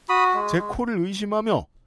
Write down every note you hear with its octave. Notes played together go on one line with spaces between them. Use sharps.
F#4 B5 D#6
G#3
G#3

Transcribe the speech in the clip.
제 코를 의심하며